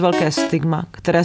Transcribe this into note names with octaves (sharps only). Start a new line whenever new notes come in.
D#4 F#4
C#4 E4